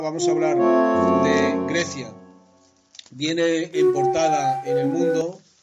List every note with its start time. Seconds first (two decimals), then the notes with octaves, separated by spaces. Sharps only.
0.19 F4
0.58 A3 C4 C#5
0.97 F#2
3.74 F#4
3.96 G5
4.21 G5
4.66 B4
4.83 C#4
4.99 B4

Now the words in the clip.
Vamos a hablar de Grecia. Viene en portada en el mundo